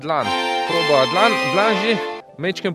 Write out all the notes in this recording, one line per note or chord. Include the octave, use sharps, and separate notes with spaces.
C4 F4 A4 G5 A#5
A#3 F4 A4 A5 C6
C4 G4 C6 D#6
A3 D4 F4 A4